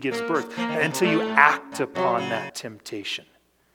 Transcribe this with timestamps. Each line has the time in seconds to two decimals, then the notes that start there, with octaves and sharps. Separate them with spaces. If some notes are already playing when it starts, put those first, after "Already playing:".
0.11 F#3 A#3
0.34 F#3
0.57 F3 A#3
0.69 D#3
0.80 C#3
0.91 C3
1.03 A#2 A3
1.26 A2
1.49 F#2
1.72 A2
1.95 C3 F#3
2.18 C#3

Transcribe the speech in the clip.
gives birth, until you act upon that temptation.